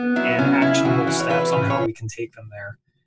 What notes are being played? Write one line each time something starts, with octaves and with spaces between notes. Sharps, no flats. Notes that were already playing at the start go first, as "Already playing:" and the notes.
Already playing: B3
F#3 E4
C#3 C#4
C#3 E4
E3 F#4
E3
C#5
E3 B4
C#3
C#5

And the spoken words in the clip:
and actionable steps on how we can take them there.